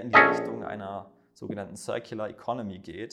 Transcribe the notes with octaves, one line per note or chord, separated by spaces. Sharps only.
A#1 C#4 G#4 A4 D#5 E5